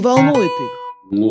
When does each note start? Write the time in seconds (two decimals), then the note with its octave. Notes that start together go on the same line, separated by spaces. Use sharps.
0.16 D#3
0.35 B4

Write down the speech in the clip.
волнует их? Ну,